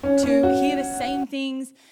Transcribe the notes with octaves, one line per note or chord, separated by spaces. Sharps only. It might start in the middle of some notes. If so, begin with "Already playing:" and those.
C#4
C#4
F#4